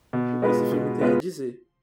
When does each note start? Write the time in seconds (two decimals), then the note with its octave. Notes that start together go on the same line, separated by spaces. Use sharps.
0.13 B2
0.42 G#3 B3 F4 B4
0.72 B2
1.01 G#3 B3 F4 B4